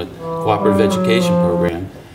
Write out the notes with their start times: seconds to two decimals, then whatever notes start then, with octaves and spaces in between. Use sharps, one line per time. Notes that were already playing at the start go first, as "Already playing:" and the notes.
0.14 E3
0.59 G3
0.89 F#3
1.20 F3
1.49 F3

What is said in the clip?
a cooperative education program